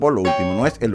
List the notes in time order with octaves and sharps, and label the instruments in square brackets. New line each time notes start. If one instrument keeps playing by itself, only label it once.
[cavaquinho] C#5 G5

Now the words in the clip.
por lo último, no es el